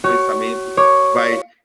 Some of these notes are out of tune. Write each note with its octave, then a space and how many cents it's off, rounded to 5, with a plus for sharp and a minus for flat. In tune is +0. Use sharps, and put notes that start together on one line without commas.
F#4 +35 C#5 +0
C#5 +0 D6 +5